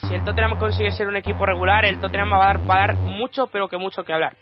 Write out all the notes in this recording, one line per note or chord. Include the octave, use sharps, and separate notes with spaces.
G2
F2
E2
F2
F#2
F2
E2
G2
G2
F#2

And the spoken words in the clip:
Si el Tottenham consigue ser un equipo regular, el Tottenham va a dar, va a dar mucho, pero que mucho que hablar.